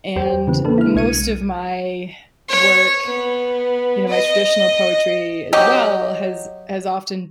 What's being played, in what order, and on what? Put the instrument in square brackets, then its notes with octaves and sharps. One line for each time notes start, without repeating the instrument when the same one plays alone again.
[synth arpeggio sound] E2 G4 C5 G5
C#3 E3 B3
A#3 D4 A4 B4
E4 F6
B1 G#3 G#6 C#7 D#7
[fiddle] C#5
B3
D#5
[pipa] F#3 G4 D#5